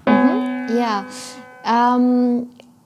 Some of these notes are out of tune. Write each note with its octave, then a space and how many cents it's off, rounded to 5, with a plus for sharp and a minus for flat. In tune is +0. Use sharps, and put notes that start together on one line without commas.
B3 +40 C#5 +0 G#5 +0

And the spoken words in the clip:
Mhm. Ja, ähm,